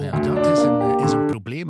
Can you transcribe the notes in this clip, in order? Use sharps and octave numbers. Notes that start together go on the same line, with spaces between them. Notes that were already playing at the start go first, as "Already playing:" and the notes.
D2
D4
A#3
G4
D3